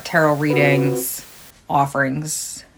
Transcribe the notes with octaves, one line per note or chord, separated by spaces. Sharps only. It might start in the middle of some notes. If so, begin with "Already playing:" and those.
C4 F4 F#4 B4